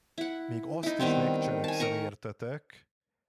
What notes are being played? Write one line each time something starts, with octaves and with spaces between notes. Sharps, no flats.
E4 F#5
D#4 E4
D#3 G3 B3 C4
G#5 A5
A#4 A#5 C#6